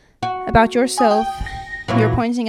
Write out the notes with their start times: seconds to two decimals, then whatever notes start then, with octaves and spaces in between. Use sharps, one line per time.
0.23 F#4
0.98 G#5 D#6
1.11 G5
1.46 A#6
1.88 A#2 E3 F#3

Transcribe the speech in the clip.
about yourself, you're pointing